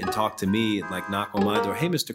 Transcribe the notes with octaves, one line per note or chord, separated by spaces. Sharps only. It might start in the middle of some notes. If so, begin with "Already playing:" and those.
F#4 D5 D#5 G#5 D#6
B4 C5 A#5
E4 G#4 C5
G3 C4 G#4
A#3 G4 E5 F#5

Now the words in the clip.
and talk to me and like knock on my door. Hey, Mr.